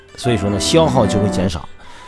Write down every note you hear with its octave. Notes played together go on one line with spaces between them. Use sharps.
F5
D#2 E5
G3
E2
F#3
D#2 D5
F3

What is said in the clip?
所以说呢，消耗就会减少。